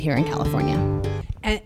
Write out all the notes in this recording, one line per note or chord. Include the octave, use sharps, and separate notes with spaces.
D3 A4
D3
G4
G2
D3 G#4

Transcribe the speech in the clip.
here in California. And,